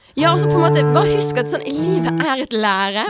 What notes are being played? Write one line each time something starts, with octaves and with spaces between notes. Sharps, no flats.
D3
E3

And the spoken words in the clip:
Ja, og så på en måte, bare husk at sånn, livet er et lære.